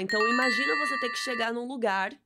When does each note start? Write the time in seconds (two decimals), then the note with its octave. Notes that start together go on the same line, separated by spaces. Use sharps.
0.09 A#6
0.20 D6
0.31 A6
0.42 B6
0.53 B6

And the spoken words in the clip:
Então, imagina você ter que chegar num lugar